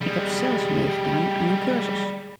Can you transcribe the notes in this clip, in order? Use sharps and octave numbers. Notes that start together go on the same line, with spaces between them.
G3 G#3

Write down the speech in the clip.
Ik heb zelfs meegedaan aan een cursus.